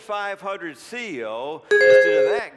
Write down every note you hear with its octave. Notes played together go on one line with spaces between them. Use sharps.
G#4
C5
G#4